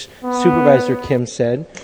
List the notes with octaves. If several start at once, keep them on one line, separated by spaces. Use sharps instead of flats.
B3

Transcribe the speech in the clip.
Supervisor Kim said,